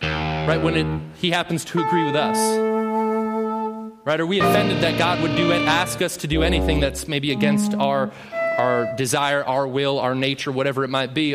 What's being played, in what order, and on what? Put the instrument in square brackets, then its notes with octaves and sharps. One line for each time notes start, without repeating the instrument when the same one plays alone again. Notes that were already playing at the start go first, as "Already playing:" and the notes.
[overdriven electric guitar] D#2
[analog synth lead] A4
[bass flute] A3
[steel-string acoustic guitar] D2 A#2 [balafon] F3 G4 F5 [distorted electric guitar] D4 D#5
[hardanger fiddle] D5
[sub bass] C2 [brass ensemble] F#2
[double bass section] G#3
[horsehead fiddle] E5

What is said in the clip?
right, when it, he happens to agree with us? Right? Are we offended that God would do, ask us to do anything that's maybe against our, our desire, our will, our nature, whatever it might be?